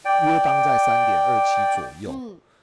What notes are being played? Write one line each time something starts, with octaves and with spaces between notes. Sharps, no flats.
D5 G5